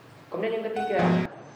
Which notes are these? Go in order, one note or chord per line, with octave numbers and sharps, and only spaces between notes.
F#5
G#2 B2 F3 A3